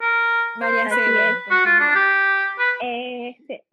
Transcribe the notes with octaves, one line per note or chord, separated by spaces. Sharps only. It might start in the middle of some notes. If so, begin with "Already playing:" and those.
A#4
C5
B4
F#4
F4
D4
G4
B4